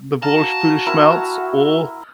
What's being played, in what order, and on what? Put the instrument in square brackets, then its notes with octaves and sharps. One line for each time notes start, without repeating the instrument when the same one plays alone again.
[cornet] F#4 [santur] F5 [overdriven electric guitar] A5 [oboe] A#5
[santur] C4 E4 A#4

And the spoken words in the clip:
the Wohlfühlschmerz or